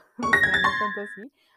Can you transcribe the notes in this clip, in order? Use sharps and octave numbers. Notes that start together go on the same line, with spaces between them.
C#6
A#6
G#6
A6
C6